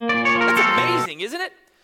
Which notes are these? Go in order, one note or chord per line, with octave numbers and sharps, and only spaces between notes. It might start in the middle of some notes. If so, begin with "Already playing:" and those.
Already playing: A#3
A#2 D5
C#5
F3
A#4
C4 A4
B2